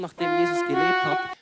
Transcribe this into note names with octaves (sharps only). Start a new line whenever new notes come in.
F4
F#4